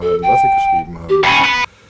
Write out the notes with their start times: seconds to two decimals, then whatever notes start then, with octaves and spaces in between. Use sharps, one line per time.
0.02 A4
0.23 G5
1.09 G4
1.24 D#2 C#4 B5
1.44 B3 B4